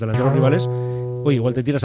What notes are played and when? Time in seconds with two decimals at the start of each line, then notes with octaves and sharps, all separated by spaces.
0.14 B2
0.24 C#3
0.34 D#3
0.44 B2
1.35 A#2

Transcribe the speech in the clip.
delanteros rivales, oye, igual te tiras